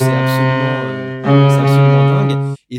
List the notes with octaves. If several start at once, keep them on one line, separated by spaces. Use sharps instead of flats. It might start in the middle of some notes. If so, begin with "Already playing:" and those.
Already playing: C3
C#3
C#3